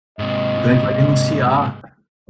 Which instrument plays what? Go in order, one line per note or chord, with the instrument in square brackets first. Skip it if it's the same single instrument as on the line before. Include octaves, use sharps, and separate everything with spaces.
[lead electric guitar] G#2 C3 [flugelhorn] D#5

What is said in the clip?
Então ele vai denunciar